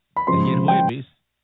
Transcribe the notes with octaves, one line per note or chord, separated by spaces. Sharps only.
B5
C#3 F3 G#3 C6
G5